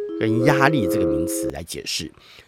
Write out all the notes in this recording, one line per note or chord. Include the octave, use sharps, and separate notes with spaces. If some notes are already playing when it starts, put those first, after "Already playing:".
Already playing: G#4
E4
E4
C5
G#4
E4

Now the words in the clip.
跟压力这个名词来解释。